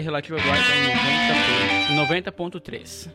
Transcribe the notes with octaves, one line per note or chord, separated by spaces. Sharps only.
F#2
B3
A#3 B5
D4 B4
G5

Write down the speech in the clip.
relativa do ar está em 90 por 90.3.